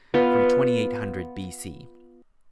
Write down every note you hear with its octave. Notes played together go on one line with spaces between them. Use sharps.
B3 F4